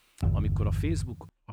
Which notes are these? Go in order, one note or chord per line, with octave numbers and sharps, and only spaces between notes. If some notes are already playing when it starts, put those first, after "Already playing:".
G1 E2